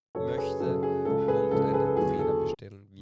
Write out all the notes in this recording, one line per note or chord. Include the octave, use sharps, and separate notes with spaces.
F#2 C#3 F#3 C#4 A4 C#5
G#4 B4
F#2 C#3 F#3 C#4 A4
G#4
C#2 C#3 G#3 A4
G#4 B4
C#2 C#3 G#3 A4
A4
G#4 B4
A4
E2 D3 F#3 G#4
A4